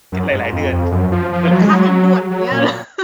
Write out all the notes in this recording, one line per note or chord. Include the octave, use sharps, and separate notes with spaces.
F#2
G#2
F2
F2
F#2
F3
F3
F#3
G#3
F#3
F#3
A#2